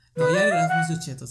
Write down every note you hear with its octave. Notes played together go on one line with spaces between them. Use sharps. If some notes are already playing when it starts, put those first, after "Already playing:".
B4
D5
F5
F#5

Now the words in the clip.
No, ya le grabamos muchos chetos.